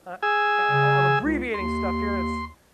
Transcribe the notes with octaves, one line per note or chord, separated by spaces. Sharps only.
G#4 G#5 E6
C#3
C#2
D#2 C6